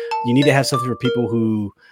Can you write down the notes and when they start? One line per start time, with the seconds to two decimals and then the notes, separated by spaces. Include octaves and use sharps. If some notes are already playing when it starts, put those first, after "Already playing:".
Already playing: A#4
0.11 A5
0.42 D5
0.74 D6
1.05 A#4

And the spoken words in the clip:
You need to have something for people who,